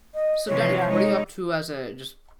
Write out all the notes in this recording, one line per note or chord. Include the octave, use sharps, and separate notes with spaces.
D#5
C3 E3 F3 C#5
G#3 D#4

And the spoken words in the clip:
So, Danny, Yeah. what are you up to as a just